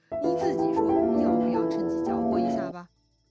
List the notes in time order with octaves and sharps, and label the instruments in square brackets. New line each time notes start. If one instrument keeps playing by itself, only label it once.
[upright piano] E5
[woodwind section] E3 [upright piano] F4 F5
[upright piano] G4 G5
[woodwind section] E4
[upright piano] G4 G5
[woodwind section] E2 [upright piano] A4 A5
[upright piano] G4 G5
E5
[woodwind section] A#3 [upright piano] F4 F5
[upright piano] D4 D5
[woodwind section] E3 [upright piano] F4 F5
[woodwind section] E4 [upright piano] A4 A5
[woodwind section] E2
[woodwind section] A#3 [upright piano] G4 G5
[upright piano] E5
[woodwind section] C#3 [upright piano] F4 F5
[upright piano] E5